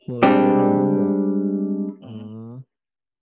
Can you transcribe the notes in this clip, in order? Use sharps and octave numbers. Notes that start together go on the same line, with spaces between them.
G3 G#3 C4 D4 G4